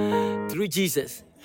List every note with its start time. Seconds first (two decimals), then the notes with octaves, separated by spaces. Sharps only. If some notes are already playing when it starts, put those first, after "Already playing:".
Already playing: G#2 G#3
0.12 A#4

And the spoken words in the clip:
through Jesus.